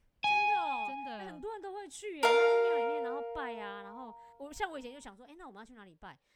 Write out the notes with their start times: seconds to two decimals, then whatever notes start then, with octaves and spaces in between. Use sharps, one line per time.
0.24 G#5
2.23 A#4 F5